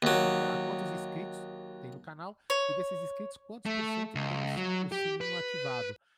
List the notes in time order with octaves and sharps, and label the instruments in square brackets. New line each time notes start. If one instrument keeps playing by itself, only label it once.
[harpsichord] D#2 F#3
[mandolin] C#5
[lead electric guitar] A3
C#2
F#3
G4
B4